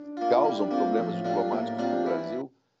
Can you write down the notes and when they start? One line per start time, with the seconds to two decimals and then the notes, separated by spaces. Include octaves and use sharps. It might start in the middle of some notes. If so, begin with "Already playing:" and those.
Already playing: D4
0.17 A#3 F4
0.43 G3 E4
0.58 D4
0.71 A#3 C4 F4
0.85 A3
0.98 A2 F3
1.24 G3 A3 D4 F4
1.51 A2 A#3
1.78 G3 C4 D4 F4
2.06 E3 E4